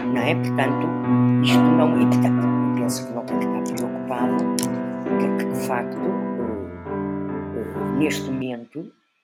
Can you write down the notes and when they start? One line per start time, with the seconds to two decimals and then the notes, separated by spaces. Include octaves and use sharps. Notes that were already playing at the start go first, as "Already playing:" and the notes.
Already playing: B2 B3 D4 F4
0.14 B2
0.60 B3 D4 F4
1.04 B2
1.49 B3 D4 F4
1.94 B2
2.37 B3 D4 F4
2.82 C3
3.28 E3 G3 B3
3.71 C3
4.17 E3 G3 B3
4.61 C3
5.06 E3 G3 B3
5.51 C3
5.96 E3 G3 B3
6.40 F2
6.85 D3 G3
7.29 F2
7.74 D3 G3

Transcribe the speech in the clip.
não é? Portanto, isto não. E portanto, eu penso que não tem que estar preocupado, porque de facto, uh, uh, neste momento,